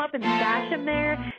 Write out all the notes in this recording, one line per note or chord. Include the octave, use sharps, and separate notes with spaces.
F3 A3 A#3 F4 A4
B4
A#1 B3